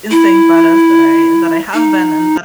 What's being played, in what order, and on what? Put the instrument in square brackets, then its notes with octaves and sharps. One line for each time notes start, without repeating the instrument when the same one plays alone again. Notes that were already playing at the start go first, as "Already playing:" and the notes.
[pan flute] E4
D#4